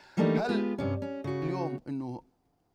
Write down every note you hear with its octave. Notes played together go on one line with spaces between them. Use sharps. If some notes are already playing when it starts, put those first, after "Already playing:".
E3 G3 A3 A#3 D4 D#4
G#3 B3 F4 G4
G2 C3 C#4
C#4
C#3 F#4